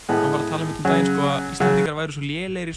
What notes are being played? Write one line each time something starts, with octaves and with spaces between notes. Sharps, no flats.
A2 G#3 B3
C#3 F#3 C#4
C#3 F#3 C#4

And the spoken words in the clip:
hann var að tala um þetta um daginn sko að Íslandingar væru svo lélegir í